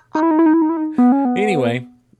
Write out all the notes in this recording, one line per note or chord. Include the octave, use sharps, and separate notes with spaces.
D#4
E4
D#4
E4
D#4
E4
D#4
E4
D#4
B3
C#4
B3